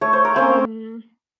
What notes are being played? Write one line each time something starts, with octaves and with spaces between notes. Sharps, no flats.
A3 C#5
C5
A#4
C4 C#4 C5